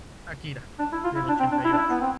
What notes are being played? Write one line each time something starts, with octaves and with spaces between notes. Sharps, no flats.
D4
E4
F4
E4
D4
C4
D4
E4
D4
E4
B3
C4